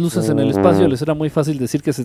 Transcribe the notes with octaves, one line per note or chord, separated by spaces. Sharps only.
A2
G2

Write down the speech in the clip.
luces en el espacio, les era muy fácil decir que se